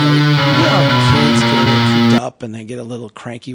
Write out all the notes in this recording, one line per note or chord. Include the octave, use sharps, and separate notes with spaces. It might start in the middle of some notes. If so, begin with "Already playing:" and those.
Already playing: D3
C#3
B2
C#3
B2
A#2
A#2
A#2